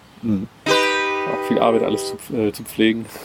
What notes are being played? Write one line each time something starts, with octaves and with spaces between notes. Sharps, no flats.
D#4 G4 B4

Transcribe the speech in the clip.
Mhm. Ist auch viel Arbeit, alles zu, äh, zu pflegen.